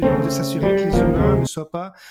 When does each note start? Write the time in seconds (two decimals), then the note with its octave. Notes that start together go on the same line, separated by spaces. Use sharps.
0.02 C#3 A3 C4
0.63 G3
0.93 D1 A1 F3 A#3
1.14 D2 C3 G#3